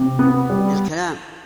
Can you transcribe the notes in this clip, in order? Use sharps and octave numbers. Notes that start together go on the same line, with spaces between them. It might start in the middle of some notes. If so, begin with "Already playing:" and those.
Already playing: C3
B3
G3